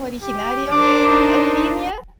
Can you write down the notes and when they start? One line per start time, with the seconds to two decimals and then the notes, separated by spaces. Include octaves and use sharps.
0.22 G4
0.71 D4 A#4 C5 D6
1.07 D#4